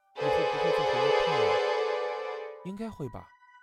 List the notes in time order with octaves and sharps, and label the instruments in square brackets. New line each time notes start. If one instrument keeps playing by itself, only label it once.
[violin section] G#4 A4 B4 C5 D5 F#5